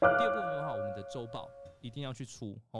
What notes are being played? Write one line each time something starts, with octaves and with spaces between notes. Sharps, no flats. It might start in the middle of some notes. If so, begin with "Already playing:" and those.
C#5 F5 D6 F6 F#6